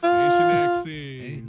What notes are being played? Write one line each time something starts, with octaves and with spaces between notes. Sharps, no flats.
F4